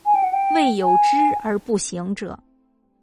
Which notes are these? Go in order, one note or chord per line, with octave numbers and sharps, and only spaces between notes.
G#5
G5
F#5
G5
G#5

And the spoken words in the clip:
未有知而不行者，